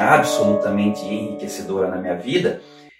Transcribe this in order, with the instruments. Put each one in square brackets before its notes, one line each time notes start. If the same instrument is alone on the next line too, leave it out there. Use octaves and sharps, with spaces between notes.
[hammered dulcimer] D3 C#5 D#5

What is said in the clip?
absolutamente enriquecedora na minha vida.